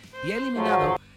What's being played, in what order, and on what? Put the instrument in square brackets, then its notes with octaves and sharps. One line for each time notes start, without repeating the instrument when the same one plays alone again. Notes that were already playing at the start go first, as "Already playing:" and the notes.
[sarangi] C5
[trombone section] G#2 F#3 [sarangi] F3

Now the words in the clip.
y ha eliminado